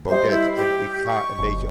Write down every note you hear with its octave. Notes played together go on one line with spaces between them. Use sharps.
G3 C5 D#5
E4
G4
C#6
F#1